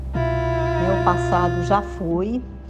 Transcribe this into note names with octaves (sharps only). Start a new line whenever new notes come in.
B2 E4 F4